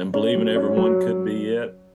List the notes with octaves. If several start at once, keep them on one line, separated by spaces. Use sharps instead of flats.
C#4
F#3
C#4
F#3